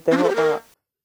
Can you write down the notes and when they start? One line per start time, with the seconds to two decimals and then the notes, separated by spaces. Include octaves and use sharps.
0.11 C4
0.17 D4
0.24 A4
0.30 G4
0.36 A#4